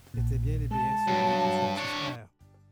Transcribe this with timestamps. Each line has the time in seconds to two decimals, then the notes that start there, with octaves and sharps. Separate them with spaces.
0.14 A#1 A#2
0.71 G#3 A5
1.08 G2 F#3
1.77 D4 C#5